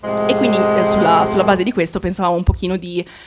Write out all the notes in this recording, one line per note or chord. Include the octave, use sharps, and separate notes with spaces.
A2 C3 F3 G#3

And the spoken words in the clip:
E quindi eh, sulla, sulla, base di questo pensavamo un pochino di